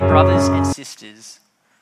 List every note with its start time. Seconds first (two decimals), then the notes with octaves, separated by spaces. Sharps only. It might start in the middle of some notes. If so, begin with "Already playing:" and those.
Already playing: F#2 C#3 C#4
0.11 F#2
0.35 F#2